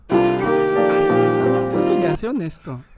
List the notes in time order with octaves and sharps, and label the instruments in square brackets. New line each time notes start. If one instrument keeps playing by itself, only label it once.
[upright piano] C2 C3 G3 D4 A4 [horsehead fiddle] F4
[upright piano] D#3 A#3 D#4 A#4 [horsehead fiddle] G4
[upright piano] F3 A#3 D#4 A4 D5
A#2 F3 A#3 D#4 A#4
A#2 G3 C4
[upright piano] D#3 G3 C4 D#4 [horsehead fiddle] F4